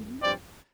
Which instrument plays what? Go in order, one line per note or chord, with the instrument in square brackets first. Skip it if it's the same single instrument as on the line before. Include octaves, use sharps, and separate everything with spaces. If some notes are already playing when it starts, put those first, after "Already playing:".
[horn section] G2 F3 C4 D5